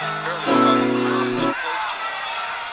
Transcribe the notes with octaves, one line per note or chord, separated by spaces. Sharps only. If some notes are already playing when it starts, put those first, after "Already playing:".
Already playing: D#3 G#3 D#4 E5 F#5
B2 A3 C#4 E4
F#3 C#4 E4